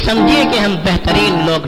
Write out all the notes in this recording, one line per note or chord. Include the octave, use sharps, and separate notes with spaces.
D#2 D#3 A#3 F4
D#2 D3 G#3